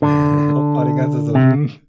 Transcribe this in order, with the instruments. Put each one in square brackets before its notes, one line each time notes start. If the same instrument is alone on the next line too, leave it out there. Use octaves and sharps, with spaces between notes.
[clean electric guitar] D3
C3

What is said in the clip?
Der Kopf war den ganzen so, hm,